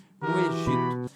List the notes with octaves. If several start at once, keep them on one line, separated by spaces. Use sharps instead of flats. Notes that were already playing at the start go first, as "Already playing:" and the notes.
E3 F#4 G4 A#4
B2 B5